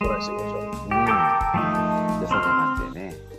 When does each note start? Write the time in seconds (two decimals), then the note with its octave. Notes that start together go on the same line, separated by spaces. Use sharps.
0.01 G#3
0.91 G4
1.06 A4 A#4 G5 D6 E6
1.54 F3 A3 D#4
2.31 C4 C6 F6